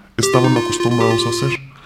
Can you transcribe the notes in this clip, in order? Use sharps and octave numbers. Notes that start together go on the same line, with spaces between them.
G4
F4
D#4
F4
F4
F4
G4
F4